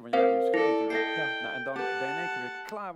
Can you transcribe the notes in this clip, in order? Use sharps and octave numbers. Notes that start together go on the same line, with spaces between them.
C4 A#4 C5 F5
E4 A4 D5
E4 A4 D#5 G5 C7
G4 B4 F#5 A5